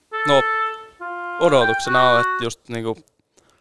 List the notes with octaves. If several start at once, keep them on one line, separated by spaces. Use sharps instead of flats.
A4
F4
G5
F#4